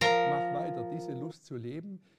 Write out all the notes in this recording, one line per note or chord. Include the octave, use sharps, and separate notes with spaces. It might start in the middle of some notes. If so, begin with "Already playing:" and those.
F3 A#4 A#5